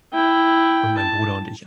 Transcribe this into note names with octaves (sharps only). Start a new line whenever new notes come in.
E4 G5
A5